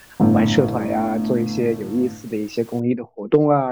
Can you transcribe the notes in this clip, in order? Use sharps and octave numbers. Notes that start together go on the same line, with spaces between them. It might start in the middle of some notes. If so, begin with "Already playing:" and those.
G1 A2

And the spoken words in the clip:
玩社团呀，做一些有意思的一些公益的活动啊。